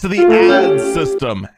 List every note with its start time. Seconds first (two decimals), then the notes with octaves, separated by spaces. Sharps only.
0.18 F4
0.28 A3
0.38 F4
0.48 C#4
0.59 G4